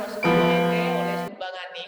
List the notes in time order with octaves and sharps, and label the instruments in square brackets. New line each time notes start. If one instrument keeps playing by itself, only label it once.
[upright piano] F3 B3 D7